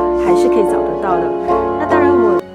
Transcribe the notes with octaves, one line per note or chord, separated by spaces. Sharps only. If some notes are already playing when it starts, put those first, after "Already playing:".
Already playing: A3 D4 F4 A4
A3 D4 F4 A4
A3 C#4 F4 G#4
A3 C#4 F4 G#4
A3 C#4 F4
A3 C#4 F4